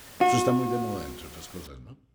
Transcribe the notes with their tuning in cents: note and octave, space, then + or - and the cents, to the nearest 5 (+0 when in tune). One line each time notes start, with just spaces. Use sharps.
F#4 -40